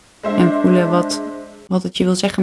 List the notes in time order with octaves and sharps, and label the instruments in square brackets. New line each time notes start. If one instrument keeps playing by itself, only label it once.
[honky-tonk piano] G#3 C5 E5 [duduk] D4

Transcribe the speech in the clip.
en voelen wat, wat het je wil zeggen.